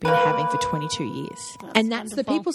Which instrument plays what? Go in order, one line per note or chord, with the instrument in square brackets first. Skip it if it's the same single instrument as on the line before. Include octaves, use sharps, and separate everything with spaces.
[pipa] A#3 B4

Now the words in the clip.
been having for 22 years. and that's the people